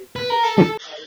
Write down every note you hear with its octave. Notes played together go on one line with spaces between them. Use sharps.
B4
A#4
A4
A4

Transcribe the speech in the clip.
man.